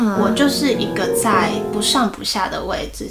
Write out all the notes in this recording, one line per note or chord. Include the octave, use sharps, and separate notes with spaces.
F2 F#3 A#3 D#5
B2 D#3 E3 A#3
C3 F#3 A#4
E2 G#3 F#4 A4 E5 F5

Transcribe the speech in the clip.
我就是一个在不上不下的位置。